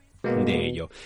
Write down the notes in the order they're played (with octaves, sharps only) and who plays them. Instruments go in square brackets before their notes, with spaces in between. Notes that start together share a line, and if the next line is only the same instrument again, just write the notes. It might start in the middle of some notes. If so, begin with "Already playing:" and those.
[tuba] B2 [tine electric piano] G#3 A#3 B3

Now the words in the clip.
de ello.